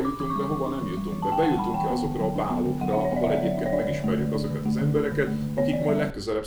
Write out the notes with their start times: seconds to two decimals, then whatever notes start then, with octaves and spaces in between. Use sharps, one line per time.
0.05 D4 D6
0.20 E3 D6
0.30 C#6
0.36 G3 D6
0.51 E3
0.66 D4
0.82 E3
0.97 G3
1.12 E3
1.22 A5
1.28 D4 G5
1.43 E3 F#5
1.58 G3 B5
1.74 E3 G5
1.90 B3
2.04 D3
2.20 F#3
2.36 D4
2.50 B3
2.66 D3
2.81 F#3 F#5
2.93 E5
2.97 D4
3.05 C#5
3.12 B3 D5
3.24 E5
3.27 D3 D5
3.43 F#3
3.58 D4
3.66 C#5
3.73 D4 D5
3.89 D3
4.04 A3
4.20 D3
4.35 D4
4.50 D3
4.66 A3
4.81 D3
4.96 D4
5.12 D3
5.27 A3
5.42 D3
5.58 B3 C#5
5.73 E3 D5
5.88 G3 E5